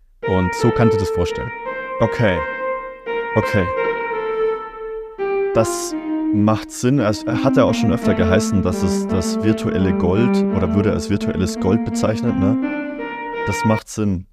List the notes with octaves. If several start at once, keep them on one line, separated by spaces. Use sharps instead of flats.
A#4
A4
A#4
C5
A#4
C5
A#4
C5
A#4
A4
G4
F4
D#4
D#4
C4
A#3
A3
G3
A3
A3
G3
G3
A3
A3
A#3
A#3
C4
D4
A#4
A#4